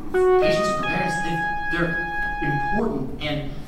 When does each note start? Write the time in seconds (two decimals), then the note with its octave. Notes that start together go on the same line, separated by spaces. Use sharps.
0.14 F#4
0.42 D#5
0.83 G#5